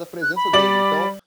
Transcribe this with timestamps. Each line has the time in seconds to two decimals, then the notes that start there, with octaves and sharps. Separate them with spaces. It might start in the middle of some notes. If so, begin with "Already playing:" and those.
0.22 F#6
0.36 B5
0.53 G3 D5 F#7